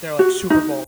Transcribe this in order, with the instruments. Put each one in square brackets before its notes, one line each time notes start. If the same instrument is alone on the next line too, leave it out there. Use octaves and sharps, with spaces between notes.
[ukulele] F#4
D#4